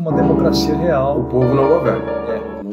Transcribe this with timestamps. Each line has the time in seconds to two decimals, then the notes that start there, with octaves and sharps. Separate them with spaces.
0.10 D2 C#3 E3 G3 D4 F4
1.41 A#4 D5
1.63 A#4 D5
1.85 A4 C#5
2.07 A#4 D5
2.28 A4 C#5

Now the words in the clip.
uma democracia real. O povo não governa. É. O povo não